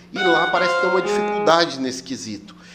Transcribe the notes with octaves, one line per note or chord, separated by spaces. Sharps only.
F#5
C5 F5
G#3